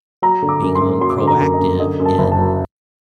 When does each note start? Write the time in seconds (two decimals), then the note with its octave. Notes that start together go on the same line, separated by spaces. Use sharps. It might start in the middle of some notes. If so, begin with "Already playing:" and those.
0.22 F#3 A#5
0.42 D3
0.49 D6
0.62 F#2
0.75 C6
0.81 F#2
1.01 F#3 C6
1.10 D6
1.18 D3 C6
1.27 A#5
1.40 F#2
1.54 D#5
1.60 F#2
1.79 D3 D#5
2.00 F#2
2.05 A5
2.19 F#1
2.32 A5
2.38 F#3